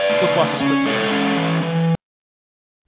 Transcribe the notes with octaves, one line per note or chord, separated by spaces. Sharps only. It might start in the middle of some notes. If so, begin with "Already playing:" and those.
Already playing: B4 D5
A3
C#3
C#4
G#3 A4 C#5
C#4
E3
E3